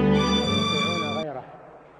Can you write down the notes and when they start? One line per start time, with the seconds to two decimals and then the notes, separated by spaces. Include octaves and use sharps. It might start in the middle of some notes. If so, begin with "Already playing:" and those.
Already playing: D2 D3 G3 B3
0.16 D6
0.45 G2 F3 A3